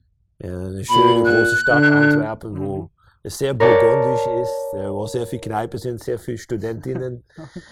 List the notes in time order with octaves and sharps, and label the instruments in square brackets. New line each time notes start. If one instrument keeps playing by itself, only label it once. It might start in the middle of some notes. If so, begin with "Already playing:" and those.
[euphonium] A#2 [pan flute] B5
[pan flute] F#6
[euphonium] D3
[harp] A#4 C#5 D5 A5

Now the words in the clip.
Äh, eine schöne große Stadt Antwerpen, mhm. wo es sehr burgundisch ist, äh, wo sehr viele Kneipen sind, sehr viele Studentinnen.